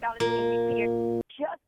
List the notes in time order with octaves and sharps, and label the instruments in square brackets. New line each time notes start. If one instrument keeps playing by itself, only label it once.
[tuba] A#2 [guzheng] A#3